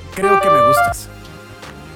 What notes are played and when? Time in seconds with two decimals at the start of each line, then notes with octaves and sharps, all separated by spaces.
0.23 G4
0.41 D5
0.77 F5